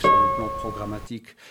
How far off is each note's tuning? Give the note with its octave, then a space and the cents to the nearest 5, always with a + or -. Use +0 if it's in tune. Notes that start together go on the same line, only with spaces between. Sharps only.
C#5 -25